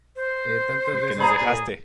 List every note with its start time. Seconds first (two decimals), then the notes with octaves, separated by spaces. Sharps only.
0.16 C5
1.20 G#4 D5 A#5 B5